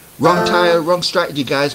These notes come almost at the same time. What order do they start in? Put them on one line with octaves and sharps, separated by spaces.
F4 D#4 F3 A3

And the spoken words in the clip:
Wrong tire, wrong strategy, guys.